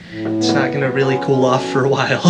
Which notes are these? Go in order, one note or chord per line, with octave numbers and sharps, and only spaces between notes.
A2
B3
B3
C#4 F4
B2
A4
C#4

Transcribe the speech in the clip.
it's not gonna really cool off for a while.